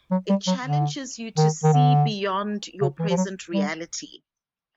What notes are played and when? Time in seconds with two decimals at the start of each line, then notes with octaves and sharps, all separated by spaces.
0.11 F#3
0.29 G3
0.47 F#3
0.65 D3
1.37 D#3
1.63 D#3
1.73 D3
2.81 C#3
2.99 E3
3.09 F3
3.17 F#3
3.53 G3